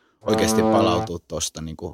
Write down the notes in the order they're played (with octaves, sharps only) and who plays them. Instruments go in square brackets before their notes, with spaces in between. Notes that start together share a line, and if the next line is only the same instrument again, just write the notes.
[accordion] A2